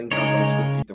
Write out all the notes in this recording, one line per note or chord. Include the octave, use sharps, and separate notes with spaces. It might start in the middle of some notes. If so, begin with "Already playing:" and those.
C#3 G#3 D#4 A#4 C#5